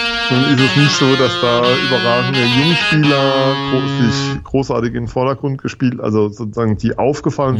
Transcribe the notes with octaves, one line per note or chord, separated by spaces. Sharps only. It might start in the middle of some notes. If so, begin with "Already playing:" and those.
Already playing: A#3
G#3
F#3
G#3
F#3
F3
F#3
G#3
B3
A#3
B3
A#3
G#3
C#3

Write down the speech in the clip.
Nun ist es nicht so, dass da überragende Jungspieler gro sich großartig in den Vordergrund gespielt, also sozusagen die aufgefallen mhm.